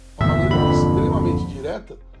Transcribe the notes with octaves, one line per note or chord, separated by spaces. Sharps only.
G1 E2 A#2 E5
F2 D3 B5